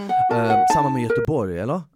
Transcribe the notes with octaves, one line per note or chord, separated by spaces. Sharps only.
F#5
F#4 A#4 A5
F#5
D#4 A5
A#4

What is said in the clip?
Eh, samma med Göteborg eller?